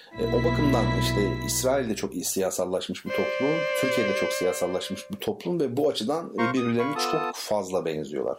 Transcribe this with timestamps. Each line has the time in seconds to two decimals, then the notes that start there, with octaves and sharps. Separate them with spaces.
0.15 B1 A#2 E4 B6
3.08 C5 D5
6.38 A#4 C5 F5 A#5 C6 C#6
6.57 D#6
6.79 F5 B5 C#6
6.95 B3 F4 A4 A5 D#6